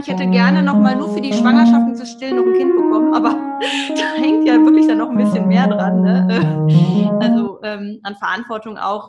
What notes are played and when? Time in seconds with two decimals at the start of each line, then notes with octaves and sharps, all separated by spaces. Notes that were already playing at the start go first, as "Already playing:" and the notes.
0.10 F#3
0.73 G#3
1.31 G#3
1.36 A#3
1.53 A#3
1.68 A#3
2.32 F#4
2.47 F#4
2.63 F4
2.79 D#4
3.25 C#4
3.89 D#4
4.53 D#4
5.15 G#3
5.32 F#3
5.48 F#3
5.63 G#3
5.78 F#3
6.42 D#3
6.74 F3
6.84 F#3
6.94 G#3
7.06 G#3
7.21 A#3